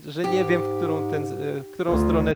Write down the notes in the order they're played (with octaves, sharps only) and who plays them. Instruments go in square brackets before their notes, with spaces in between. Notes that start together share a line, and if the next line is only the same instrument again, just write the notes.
[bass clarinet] G#2 [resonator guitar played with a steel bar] G4
[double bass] D2 [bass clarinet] F4